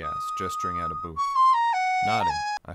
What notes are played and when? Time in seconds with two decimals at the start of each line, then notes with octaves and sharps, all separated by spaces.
0.03 D#6
1.17 C#6
1.35 C6
1.54 A#5
1.73 F#5
2.20 A#5
2.29 G#5